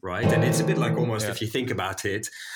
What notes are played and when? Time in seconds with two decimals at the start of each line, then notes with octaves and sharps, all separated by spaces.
0.23 D#3 E3 A3 C5 C#5